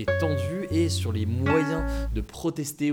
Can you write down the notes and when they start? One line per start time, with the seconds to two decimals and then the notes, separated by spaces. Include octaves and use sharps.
0.08 F#2 C#5
0.71 F#2
1.46 C#4 A5
1.78 A1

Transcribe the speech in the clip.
est tendue et sur les moyens de protester